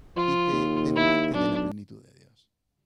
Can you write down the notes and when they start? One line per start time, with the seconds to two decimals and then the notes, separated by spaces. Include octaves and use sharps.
0.16 F3 F4
0.52 D#2
0.95 E4
1.34 B1 D4